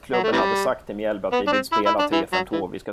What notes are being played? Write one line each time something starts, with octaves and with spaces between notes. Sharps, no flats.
F#3
A3
C3 E3 G3
B3
D4
C4
E4
E4
D4
E3
F#3
E3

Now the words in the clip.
klubben hade sagt till Mjällby att vi vill spela 3-5-2, vi ska